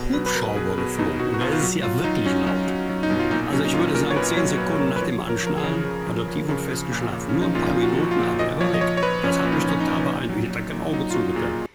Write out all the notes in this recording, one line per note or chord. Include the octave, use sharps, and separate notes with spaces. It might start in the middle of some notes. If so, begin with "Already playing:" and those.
Already playing: B2
F#3 B4
B4
F#3 A#4
B2 G#4
B2
B2 D#4
B2 F#4
F#4
B2 F4
F4
F#3 F#4
F#3 F4
F#3 D#4
F#3 C#4
F#3 C#4
F#3
F#3
D#4
B2
F4
A#2 D#4
F#3 C#4
D#4
A#2 F4
A#2 A#4
C#5
A#2 B4
F#3 C#5
A#2 B4
F#3 A#4
B4
F3 C#5
F3
A#4
F3 A#4
G#4
C#3
C#3
F3
F3
C#3
F3
A#2
A#2
F3 C#4
D#4
A#2 F4
F3
F#4
F3
F4
A#2
A#2 D#5
F3 C#5
D#5
F3 C#5
C#5
F3 B4
F3 C#4
A#2
D#4
F3 C#4
D#4
A#2
A#2
F#3
F#3
A#2
F#3 D#4
F4
F#3 F#4
A#2 G#4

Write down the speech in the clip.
Hubschrauber geflogen und da ist es ja mhm. wirklich laut. Mhm. Also ich würde sagen, zehn Sekunden nach dem Anschnallen hat er tief und fest geschlafen. Nur ein paar ja. Minuten, aber er war weg. Das hat mich total beeindruckt. Ich hätte kein Auge zugetan.